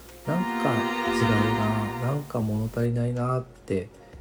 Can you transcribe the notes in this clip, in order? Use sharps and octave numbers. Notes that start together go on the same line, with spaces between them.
A#3 B3 F4 G4 A#5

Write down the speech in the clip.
なんか違うななんか物足りないなって